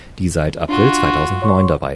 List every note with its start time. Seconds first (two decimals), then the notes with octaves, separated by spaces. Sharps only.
0.69 D4 F4 F#4
1.42 C#5 C6 C#6